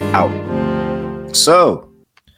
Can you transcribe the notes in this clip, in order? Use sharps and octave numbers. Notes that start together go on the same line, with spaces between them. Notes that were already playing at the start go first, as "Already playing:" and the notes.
Already playing: G2 D#3 G#3 D4 F4
D2 C3 F3 C4